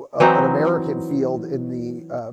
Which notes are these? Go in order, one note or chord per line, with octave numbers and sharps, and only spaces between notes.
E3 F#3 C4 D#4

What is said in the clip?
uh, an American field in the uh,